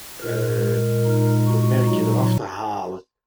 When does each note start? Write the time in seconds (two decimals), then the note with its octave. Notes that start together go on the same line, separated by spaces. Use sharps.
0.22 A#2 G#3 A#4
1.05 D#4
1.47 F#4
1.88 A#2 F#3 D#4